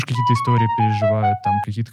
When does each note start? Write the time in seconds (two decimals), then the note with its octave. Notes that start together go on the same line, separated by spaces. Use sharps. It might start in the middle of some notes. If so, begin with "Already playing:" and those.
0.14 B5
0.25 B5
0.35 C#6
0.47 B5
0.58 A#5
0.68 A#5
0.80 G#5
0.90 G#5
1.02 E5
1.22 F#5
1.45 G#5